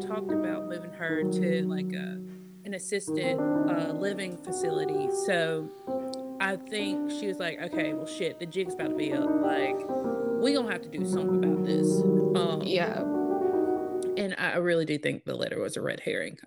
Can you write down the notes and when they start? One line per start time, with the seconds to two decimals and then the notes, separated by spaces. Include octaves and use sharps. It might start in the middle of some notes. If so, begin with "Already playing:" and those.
Already playing: G3 F#4
0.29 D#4
1.09 D#3
1.22 F#3
3.07 D#3
3.23 C4
3.38 D4
3.55 D#4
4.47 F#4
4.63 G4
4.78 F#4
4.94 G4
5.87 C4
6.79 D4
7.73 D#4
8.66 F#4
8.81 D#4
8.96 D#4
9.12 D4
9.27 D#4
9.43 G4
9.58 G4
9.89 C4
10.04 A#3
10.98 F#3
11.13 F#3
11.28 F#3
11.43 D#3
11.56 F#3
11.67 D#3
11.79 D#3
11.90 G3
12.01 F#3
12.09 D#3
12.19 F#3
12.84 A3
12.99 D4
13.14 F#4
13.31 G4
13.41 F#4
13.53 D#4
13.64 F#4
13.76 F#4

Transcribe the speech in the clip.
talked about moving her to like a an assistant uh living facility. So i think she was like okay well shit the jig's about to be up. Like we gonna have to do something about this. Um yeah. and I I really do think the letter was a red herring.